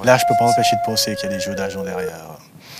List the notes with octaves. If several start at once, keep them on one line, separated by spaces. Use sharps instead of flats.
F#5
F5
C#5
B4
A#4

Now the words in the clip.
Là, je peux pas m'empêcher de penser qu'il y a des jeux d'agents derrière